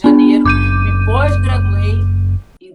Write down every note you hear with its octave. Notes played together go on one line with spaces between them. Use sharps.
B3 D4
F#1 D6 G6 D#7